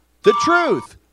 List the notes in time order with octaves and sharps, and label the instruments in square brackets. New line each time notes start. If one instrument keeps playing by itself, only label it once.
[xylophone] D6
C#7
B5
A#5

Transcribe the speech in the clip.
the truth,